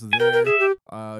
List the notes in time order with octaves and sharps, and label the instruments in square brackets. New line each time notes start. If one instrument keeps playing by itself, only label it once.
[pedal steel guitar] G#5
[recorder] A#4 [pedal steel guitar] G5
[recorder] A#4
[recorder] G#4 [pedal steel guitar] E5
[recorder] G4